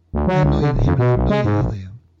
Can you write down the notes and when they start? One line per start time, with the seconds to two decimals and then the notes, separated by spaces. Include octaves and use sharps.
0.14 D2
0.27 F#3
0.43 C#2
0.61 D3
0.74 D1
0.85 F2
0.98 B2
1.16 B1
1.30 G#3
1.44 G#2
1.61 A#1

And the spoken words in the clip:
einen neuen Himmel und neue Erde.